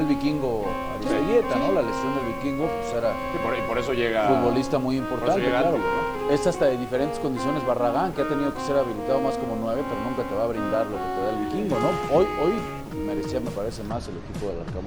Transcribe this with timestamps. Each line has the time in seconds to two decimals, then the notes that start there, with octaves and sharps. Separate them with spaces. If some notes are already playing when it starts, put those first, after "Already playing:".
Already playing: C#4
0.24 C5
0.63 C4 C#5
1.03 C#4 D#5
1.42 C4 C#5
1.82 C4 A#4
2.21 C#5
2.61 A#3
3.01 C4 C#5
4.20 C#4 C5
4.99 D#4
5.39 C#4
5.78 C4 A#4
6.18 G#4
6.57 F#4
6.97 A#3 G#4
7.36 C4 F4
7.77 C#4 F#4
8.16 D#4 A#4
8.56 C4 F#4
8.95 A#3 D#4
9.35 C4
9.74 C4 C#4
10.54 C4 D#4
10.93 C#4 F#4
11.33 D#4
11.73 F4 G#4
12.13 D#4 G#4
12.52 C#4
12.92 D#4 A#4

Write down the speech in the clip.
el vikingo Aristeguieta, Sí, ¿no? La lesión del vikingo pues era Sí, por, y por eso llega. futbolista muy importante, Por eso llega claro. ¿no? Es hasta de diferentes condiciones Barragán, que ha tenido que ser habilitado más como nueve, pero nunca te va a brindar lo que te da el vikingo, ¿no? Hoy, hoy merecía, me parece, más el equipo del Arcamón.